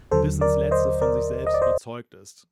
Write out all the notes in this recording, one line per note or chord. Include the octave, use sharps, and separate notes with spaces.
D#2 D3 F#3 A4 C5
A#4 D5
C5 D#5
A#4 D5
D#5
D5
C5 D#5